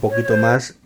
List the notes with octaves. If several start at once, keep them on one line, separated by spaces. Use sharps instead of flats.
C#5
C#5
C5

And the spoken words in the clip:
poquito más